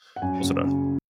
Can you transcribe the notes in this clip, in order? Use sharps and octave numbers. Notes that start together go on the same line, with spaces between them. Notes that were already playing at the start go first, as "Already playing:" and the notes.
F#5
F#2 G#5
F#1
C#3